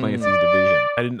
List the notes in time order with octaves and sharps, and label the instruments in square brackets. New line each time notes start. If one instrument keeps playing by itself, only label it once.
[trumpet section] D5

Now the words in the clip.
Clancy's division. I didn't.